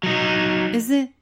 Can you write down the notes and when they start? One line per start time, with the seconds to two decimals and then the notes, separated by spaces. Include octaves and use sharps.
0.03 F#3 D#4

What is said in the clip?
איזה